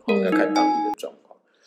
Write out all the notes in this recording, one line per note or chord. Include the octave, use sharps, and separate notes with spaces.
A#4
D#4
G#5